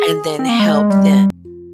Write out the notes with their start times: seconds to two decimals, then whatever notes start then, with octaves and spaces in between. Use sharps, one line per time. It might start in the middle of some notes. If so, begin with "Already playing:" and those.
Already playing: G#4
0.39 C4
0.49 A#3
0.59 G#3
0.90 G3